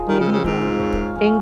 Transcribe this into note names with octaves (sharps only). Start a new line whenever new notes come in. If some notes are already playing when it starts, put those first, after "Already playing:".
Already playing: F3 G#3 D#4
D#3 A#4
C#3
C4
C#3
G#2 C4
F4
C#5
F5
C#4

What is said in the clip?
medirlo, amiga. ¿En